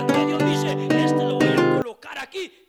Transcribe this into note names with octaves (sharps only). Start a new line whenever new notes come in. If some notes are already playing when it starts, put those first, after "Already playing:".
Already playing: D3 G3 B3
C#4
D4
D3 G3 B3 D4
D3 G3 B3 D#4
C3 D#3 G#3 C4 D#4
F4